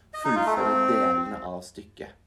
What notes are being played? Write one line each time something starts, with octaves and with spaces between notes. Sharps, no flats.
D#5
D#4
F4
A3
C4